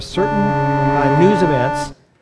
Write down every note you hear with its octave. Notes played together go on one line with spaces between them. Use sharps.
C#3 D4